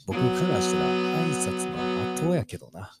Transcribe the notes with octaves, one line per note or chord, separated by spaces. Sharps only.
F#3 B3
F#3 B3